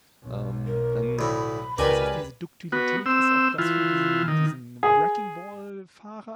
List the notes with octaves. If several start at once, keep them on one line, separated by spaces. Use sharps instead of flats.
B1
A#4
D2 A2 B5
C#2 G4 A#4 B4 D5 G#5
B3 F#4
C4 E6
E3 F4
D#3
G#4